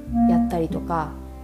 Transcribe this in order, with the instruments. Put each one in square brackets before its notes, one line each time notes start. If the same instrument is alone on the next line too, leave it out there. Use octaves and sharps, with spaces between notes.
[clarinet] A#3